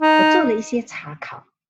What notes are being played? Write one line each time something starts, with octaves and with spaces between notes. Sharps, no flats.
D#4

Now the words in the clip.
我做了一些查考，